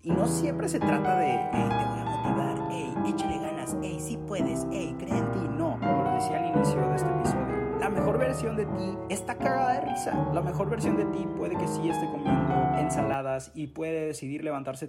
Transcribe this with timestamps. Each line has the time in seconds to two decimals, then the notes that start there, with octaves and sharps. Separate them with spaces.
0.09 E2 C#3 E3 G3
0.81 G#2 D#3 G3 G#5
1.04 F#5
1.29 G5
1.53 C2 A#2 G3 G#5
1.71 G#5
2.06 A5
2.24 C#2 C#3 E3 G3 G#5
2.60 A5
2.96 G#2 E3 G3 G#5
3.20 G5
3.43 D#5
3.68 D#2 D#3 F#3
4.39 C2 C3 E3 E5
5.10 C2 A#2 G3
5.82 G2 D#3 F#3 F5
6.06 F#5
6.30 F5
6.53 D#2 D3 G3 B4
6.77 F#4
6.96 F#4
7.01 F4
7.25 C2 B2 G3 G4
7.49 G#4
7.73 A4
7.96 D#2 C#3 F#3 D5
8.20 D#5
8.68 A2 F#3
9.40 C#2 B2 F#3 F5
9.64 F#5
9.87 G5
10.11 D#2 D3 F#3 G#5
10.83 G#2 E3 G3
11.54 G#2 D#3 F#3 A5
11.90 G#5
12.25 D2 C3 F3 G5
12.50 F#5
12.74 E5
12.97 A2 E5